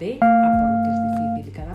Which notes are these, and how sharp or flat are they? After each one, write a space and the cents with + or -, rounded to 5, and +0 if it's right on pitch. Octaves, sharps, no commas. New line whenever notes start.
A3 +45 F5 +0